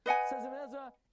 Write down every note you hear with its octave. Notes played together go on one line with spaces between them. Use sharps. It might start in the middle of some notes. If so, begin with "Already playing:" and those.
B4 D#5 F#5 G#5